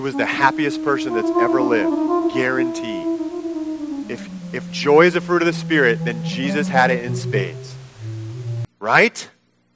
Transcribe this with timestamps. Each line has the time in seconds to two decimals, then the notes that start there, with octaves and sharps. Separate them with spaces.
0.13 C#4
0.24 D4
0.37 D#4
0.49 D#4
1.10 F4
1.22 E4
1.34 F4
1.47 E4
1.58 D4
1.71 D#4
1.83 E4
1.91 D4
1.96 D#4
2.08 F4
2.20 E4
2.32 E4
2.45 E4
2.57 E4
3.05 E4
3.17 D#4
3.30 F4
3.42 E4
3.54 D#4
3.66 D#4
3.78 D4
3.90 C#4
4.03 G#3
4.16 G3
4.27 F#3
4.39 F3
5.38 F3
5.49 E3
5.99 E3
6.10 E3
6.22 E3
6.31 F#3
6.35 F3
6.43 F#3
6.48 G3
6.59 F#3
6.71 F3
6.83 F3
7.08 B2
7.21 B2
7.33 C3
7.94 A2
8.33 B2
8.42 A#2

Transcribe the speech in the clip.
was the happiest person that's ever lived, guaranteed. If, if joy is a fruit of the Spirit, then Jesus had it in spades. Right?